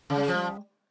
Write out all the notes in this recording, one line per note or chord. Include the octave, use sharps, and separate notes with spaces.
C#3
F3